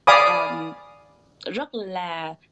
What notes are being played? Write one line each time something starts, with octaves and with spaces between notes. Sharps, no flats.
D5 F5 G#5 B5 D6 D#6